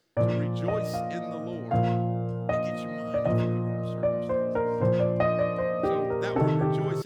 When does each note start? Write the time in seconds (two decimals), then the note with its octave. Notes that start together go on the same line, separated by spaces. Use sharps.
0.17 A#2 F3 D5
0.68 D#5
0.94 F5
1.71 A#2 F3 F5
2.49 D#5
3.14 D5
3.25 A#2 F3 D#5
4.03 D5
4.29 C5
4.55 A#4
4.80 A#2 F3 C5
5.00 D5
5.20 D#5
5.39 D5
5.58 C5
5.83 G4
6.10 A#4
6.35 C3 D#3 A4
6.61 G4